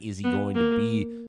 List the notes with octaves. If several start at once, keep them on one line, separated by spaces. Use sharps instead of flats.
B3
A#3